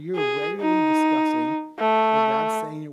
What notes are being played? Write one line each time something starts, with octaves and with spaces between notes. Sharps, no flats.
G#4
D#4
A3